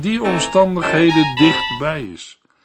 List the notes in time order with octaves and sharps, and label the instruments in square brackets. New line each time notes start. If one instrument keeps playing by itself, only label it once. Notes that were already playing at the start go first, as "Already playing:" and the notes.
[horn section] E3 A3 C4 D#4 G#5 A#5
F#2 D#3 G#3 C#4 E4 G5 A5
G#5 A#5
D3 G3 C4 A5 B5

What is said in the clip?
die omstandigheden dichtbij is.